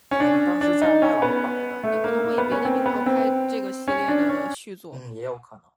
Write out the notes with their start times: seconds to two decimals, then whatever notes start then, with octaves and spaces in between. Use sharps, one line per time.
0.11 C#4
0.20 D4
0.61 D4
0.82 D#4
1.02 C#4
1.22 B3
1.84 A3
2.04 A#3
2.24 A#3
2.38 B3
2.52 C#4
2.65 C4
2.86 B3
3.06 C4
3.88 C#4
4.08 D4
4.29 C#4